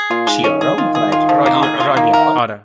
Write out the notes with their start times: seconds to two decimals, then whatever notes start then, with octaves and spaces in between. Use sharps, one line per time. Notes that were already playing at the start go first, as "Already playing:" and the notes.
Already playing: G#4
0.10 A#2 F4
0.27 G#2 G#3
0.44 D#3 C#4
0.61 D#3 G#4
0.73 C#3
0.78 D#3 F4
0.95 G#4
1.12 F4
1.29 F3
1.46 A#3
1.63 G#4
1.80 F4
1.96 D#3 A#3
2.13 A#4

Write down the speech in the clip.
چیا متوجه؟ رالی... رالیا آره.